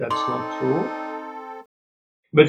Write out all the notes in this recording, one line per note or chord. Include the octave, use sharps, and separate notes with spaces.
C4 D#4 A4 C#5 D5 C6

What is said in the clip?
that's not true. But